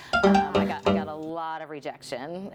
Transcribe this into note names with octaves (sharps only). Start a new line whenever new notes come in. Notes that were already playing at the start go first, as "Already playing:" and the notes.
F5
G3
G5
G2
G2